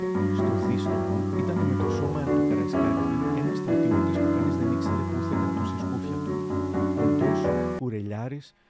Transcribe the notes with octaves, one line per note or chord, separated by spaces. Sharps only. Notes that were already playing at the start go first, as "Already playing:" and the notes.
Already playing: F#3
G2
F#3 E4 G4
G2
F#3 E4 G4
G2
F#3
G2
E2 F#4 A#4
E2
D3 D4 F#4
F#3
E2 C#4 E4
E2
D3
F#3
E3 D4
F#2
E3 D4
F#2
E3 C#4
F#2
E3
F#2
F#2
F#2
D3
F#3
F#2 D4
F#2 D4 F#4
D3 D4 F#4
F#3 E4 G4
E2 B4 D5